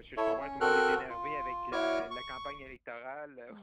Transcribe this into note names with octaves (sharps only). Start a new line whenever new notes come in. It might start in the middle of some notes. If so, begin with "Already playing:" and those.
E4 A4 C#5 E5
C#4
C4 F#4 A4 A#4 F6 F#6
F4
E4 F#4 C#5 C#6 D6 F6
C#6